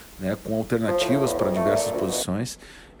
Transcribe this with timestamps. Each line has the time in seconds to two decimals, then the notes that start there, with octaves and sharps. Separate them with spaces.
0.88 F3
1.01 A2
1.25 E2
1.39 F2
1.56 A3
1.70 A#2
1.93 D2
2.08 B2